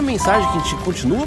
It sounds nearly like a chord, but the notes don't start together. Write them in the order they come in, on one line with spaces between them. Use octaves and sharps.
B5 E5 G5 C6